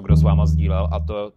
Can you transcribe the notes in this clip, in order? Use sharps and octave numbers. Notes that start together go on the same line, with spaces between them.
D#2 D#3 F3